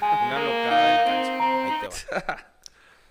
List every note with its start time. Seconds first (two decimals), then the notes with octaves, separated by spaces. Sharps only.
0.01 G#3 G#5
0.36 A#3
0.71 D#4 F5
0.98 A#3
1.05 C4
1.40 C4 A#5
1.70 D#4